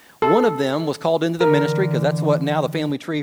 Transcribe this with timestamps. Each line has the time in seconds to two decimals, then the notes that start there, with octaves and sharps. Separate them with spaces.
0.22 A4
1.41 D3 E3 A#4